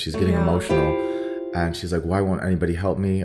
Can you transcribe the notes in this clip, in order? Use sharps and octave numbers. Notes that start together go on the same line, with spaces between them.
F#3 A3
E4 F4 G4 C5